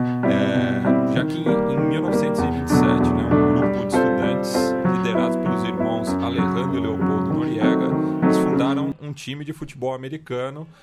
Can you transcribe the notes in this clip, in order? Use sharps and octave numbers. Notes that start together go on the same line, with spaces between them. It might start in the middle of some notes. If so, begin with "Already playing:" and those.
Already playing: B2
G3 C4 E4
B2
G3 C4 E4
D#3
G3 A#3
D#3
G3 A#3
E2
B2 F#3 A3 D4
E2
B2 F#3 A3 D4
G3
C4 F4 A4 C5
G3
C4 F4 A4 C5
F#3
B3 E4
F#3
B3 E4
F#2
C#3 F#3
F#2
C#3 F#3
D#3
F#3 A3 C4 D#4
D#3
F#3 A3 C4 D#4
C#3